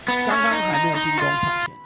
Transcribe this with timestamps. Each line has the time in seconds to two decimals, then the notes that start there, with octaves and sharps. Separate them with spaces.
0.08 B3
0.30 C#4
0.51 D#4
0.74 D#4
0.95 D#4
1.18 F4